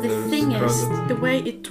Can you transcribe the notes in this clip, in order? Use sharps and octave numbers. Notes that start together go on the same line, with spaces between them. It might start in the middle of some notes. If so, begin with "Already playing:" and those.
Already playing: A4
G#4
A3
B2 G#4
B2
A4
B2
E3 G#4
C#3
E3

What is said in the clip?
the there's thing is, the way it